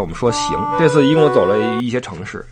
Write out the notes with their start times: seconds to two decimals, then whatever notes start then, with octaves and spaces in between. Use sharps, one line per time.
0.28 D4
0.72 B4
1.16 F#4
1.60 F#4